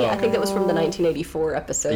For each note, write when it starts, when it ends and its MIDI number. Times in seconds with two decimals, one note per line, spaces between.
0.12 0.98 55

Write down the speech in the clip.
Oh, I think that was from the 1984 episode.